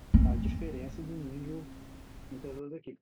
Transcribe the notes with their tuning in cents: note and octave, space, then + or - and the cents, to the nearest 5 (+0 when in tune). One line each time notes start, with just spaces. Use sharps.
C4 +45